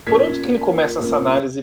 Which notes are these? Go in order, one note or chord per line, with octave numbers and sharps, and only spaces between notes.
A#2 A#3 C#4 G#6 B6
A#2 A#3 C#4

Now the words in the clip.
Por onde que ele começa essa análise